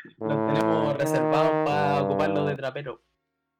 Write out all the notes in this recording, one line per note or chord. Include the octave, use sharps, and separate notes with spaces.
A2
D#3
G2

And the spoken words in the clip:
Los tenemos reservados para ocuparlos de trapero.